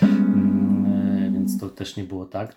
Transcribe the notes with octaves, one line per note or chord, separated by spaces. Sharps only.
G3 G#3 B3 C#4